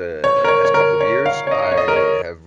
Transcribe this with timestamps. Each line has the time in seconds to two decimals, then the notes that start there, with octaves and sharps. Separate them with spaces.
0.24 C#5
0.44 A#4
0.48 C#5
0.65 C#5
0.74 A#4
1.01 C#5
1.26 F5
1.47 C#5
1.51 D#5
1.72 C#5
1.77 D#5
1.88 A#4
1.96 C#5